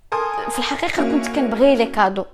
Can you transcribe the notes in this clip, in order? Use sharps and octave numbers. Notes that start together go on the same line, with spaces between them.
A4 A#4 G#5 C6 D#6
A#3 C#4 E4 F#4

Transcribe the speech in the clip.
في الحقيقة كنت كنبغي les cadeaux.